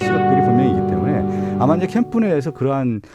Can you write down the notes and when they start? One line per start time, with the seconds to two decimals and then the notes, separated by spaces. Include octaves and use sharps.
0.01 G2 A#2 D3 F#4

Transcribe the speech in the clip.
시각들이 분명히 있기 때문에 아마 이제 캠프 내에서 그러한